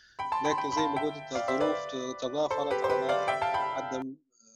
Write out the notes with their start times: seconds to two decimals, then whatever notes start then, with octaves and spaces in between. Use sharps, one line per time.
0.19 G5 B5
0.32 A5 C6
0.45 G5 B5
0.51 C6
0.58 G5 B5
0.72 B5
0.77 F5 A5
0.96 E5 G5
1.35 D5 F5
1.48 C5 E5
1.60 B4 D5
2.51 A4 C5
2.71 G4 B4
2.84 C5
2.90 G4 B4
3.09 D5 F5
3.28 E5 G5
3.42 F5 A5
3.54 G5 B5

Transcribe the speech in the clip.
لكن زي ما قلت الظروف تضافرت على عدم